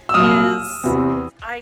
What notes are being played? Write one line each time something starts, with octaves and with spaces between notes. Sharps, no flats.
E6
C2 A#2 F#3 D#6 F6
E2 C3 E3